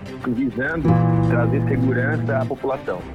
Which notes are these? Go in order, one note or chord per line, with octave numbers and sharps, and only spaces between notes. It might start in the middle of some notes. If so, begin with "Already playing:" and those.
A#2 E3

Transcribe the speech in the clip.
visando trazer segurança à população.